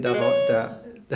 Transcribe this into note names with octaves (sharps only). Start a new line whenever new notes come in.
F#4
G#3
C#5